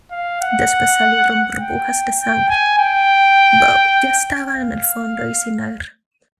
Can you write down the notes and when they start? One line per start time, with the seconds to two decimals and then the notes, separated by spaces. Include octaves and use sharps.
0.11 F5
0.42 F#5
1.59 G5
2.19 G5
2.49 G#5
2.78 G5
4.55 F5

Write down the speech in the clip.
Después salieron burbujas de sangre. Bob ya estaba en el fondo y sin aire.